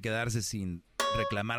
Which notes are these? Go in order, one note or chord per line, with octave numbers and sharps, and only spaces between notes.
C#5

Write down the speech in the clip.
quedarse sin reclamar